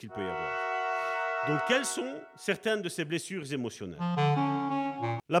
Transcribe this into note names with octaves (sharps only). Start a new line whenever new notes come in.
F#4 A#4 E5 F#5
F3
D3
C#4
C#4
A#2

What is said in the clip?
qu'il peut y avoir Donc, quelles sont certaines de ces blessures émotionnelles? La